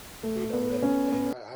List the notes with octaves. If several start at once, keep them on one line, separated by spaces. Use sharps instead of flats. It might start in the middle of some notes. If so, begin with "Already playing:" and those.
A3
B3
C#4
B3